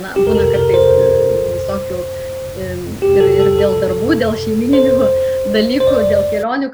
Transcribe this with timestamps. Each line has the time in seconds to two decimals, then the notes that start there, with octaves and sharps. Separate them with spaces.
0.16 G4
0.27 A#4
0.35 A4
0.54 A#4
0.74 C5
3.02 G4
3.20 A4
3.40 A4
3.59 A4
4.73 C5
5.80 C5
5.87 D5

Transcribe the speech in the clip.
na, būna kartais e, visokių ir, ir dėl darbų, dėl šeimininių dalykų, dėl kelionių